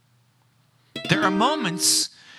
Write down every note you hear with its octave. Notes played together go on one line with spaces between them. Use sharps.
E5
F5
D#4
G4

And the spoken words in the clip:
There are moments